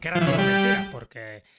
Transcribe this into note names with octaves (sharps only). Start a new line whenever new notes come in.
F3
E3
C#3
E3
G3